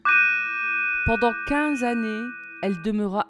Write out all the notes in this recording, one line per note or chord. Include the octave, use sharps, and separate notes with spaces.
D6 F#6 G6 A#6 D#7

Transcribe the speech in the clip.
Pendant quinze années, elle demeura